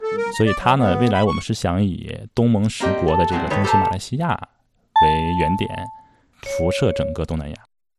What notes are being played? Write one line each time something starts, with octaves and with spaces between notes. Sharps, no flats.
A4
A#4
A#5
D5
F#3
B3
B5
C#6
A#3 C4 G4 D#5
A4
E3 F#3 G#3 A3 B3 C4
D3 D#3 A3 B4 C#5
G4 A4 B4 C5 A5 A#5
A5
C#5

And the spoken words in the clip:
所以它呢，未来我们是想以东盟十国的这个中心马来西亚为原点，辐射整个东南亚。